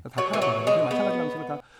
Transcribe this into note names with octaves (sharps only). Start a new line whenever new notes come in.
F#3
E3
F#3
G#3
B3